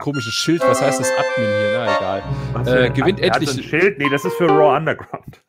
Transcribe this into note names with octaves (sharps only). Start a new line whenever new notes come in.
F6
C4 C#4 C5 E5
C4 G4 E5 C6 E6
C5 A5
C5 D6
D4 C#5 D#5 F5 A5 A#5
B1 C#3
C6
A#4
G4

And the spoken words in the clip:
komisches Schild. Was heißt das Admin hier? Na, egal. Äh, gewinnt hat, endlich. Hat ein Schild? Nee, das ist für Raw Underground.